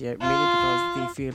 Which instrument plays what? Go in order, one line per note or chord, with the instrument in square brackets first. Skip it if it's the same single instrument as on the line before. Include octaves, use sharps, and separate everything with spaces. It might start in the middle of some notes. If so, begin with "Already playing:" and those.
[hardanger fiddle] F4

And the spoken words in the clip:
year, mainly because they feel